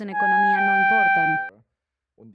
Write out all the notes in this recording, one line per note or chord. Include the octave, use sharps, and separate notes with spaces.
G#5
G5